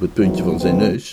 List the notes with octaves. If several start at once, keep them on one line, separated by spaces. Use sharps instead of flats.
B1 G#2 D#3 E3 F#3
D3 D#3 G#3 A3 B3 C4